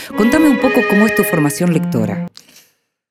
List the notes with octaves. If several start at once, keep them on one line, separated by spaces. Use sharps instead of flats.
C#4 B4
G#4 D#5
F3